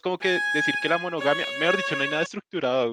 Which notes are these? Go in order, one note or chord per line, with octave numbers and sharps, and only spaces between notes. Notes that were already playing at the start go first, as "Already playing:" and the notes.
G#5
C#5